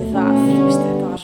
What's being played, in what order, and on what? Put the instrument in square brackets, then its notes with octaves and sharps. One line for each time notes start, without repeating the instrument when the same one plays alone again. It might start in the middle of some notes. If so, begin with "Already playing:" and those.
Already playing: [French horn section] B2 A3
C#4
D3 G3 B3